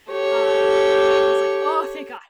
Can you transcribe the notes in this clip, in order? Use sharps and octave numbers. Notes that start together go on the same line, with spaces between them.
G4 A4 C#5